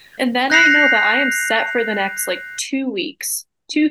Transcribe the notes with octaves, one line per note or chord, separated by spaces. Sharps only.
F#6 G6 A#6 C7 C#7 F7